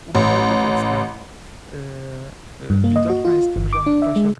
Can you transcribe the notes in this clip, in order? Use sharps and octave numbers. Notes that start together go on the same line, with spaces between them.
A1
G2
A#3
D#5
F#4
F4
G1
D6
D4
E5
G#3